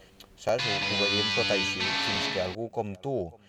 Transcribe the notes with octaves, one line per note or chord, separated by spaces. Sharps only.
F4 B4
G2 B4
C#3 A3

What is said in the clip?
Saps? Ho, ho veiem tot així, fins que algú com tu